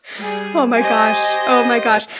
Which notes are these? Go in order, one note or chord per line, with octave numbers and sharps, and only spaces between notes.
G3 G#4
G4 C5 D#5 G#5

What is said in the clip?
Oh my gosh. Oh my gosh.